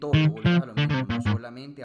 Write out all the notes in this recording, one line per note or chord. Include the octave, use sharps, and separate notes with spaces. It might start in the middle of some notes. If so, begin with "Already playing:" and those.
D#3
F3
D3
D3
C3
A#2
G#2